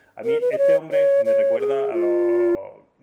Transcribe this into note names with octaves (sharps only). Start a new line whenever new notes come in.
A#4
B4
D#5
C#5
C#5
C#5
G#4
F4